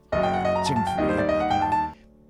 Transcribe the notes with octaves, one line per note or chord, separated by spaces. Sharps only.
F#1 F#2 F#3 D#5
G5
F#5
D#5
A#5
A5
A5
G5
D#2 D#3 G3 D#5
C5
D5
D#5
F#5
G5
A5
A5